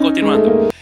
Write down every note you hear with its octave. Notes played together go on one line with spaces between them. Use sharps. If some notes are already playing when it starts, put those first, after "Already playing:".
Already playing: C#4 D#4
G#3
A3
A#3